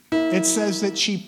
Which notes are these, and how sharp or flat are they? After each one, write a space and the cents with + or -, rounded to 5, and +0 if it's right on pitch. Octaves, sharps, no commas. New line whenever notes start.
A#3 +0 E4 -30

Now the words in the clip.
it says that she